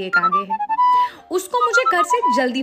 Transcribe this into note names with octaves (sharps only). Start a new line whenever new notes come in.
F6
E6
D6
A5
G#5
A5
B5
D#6
F6
E6
D#6
B5
B5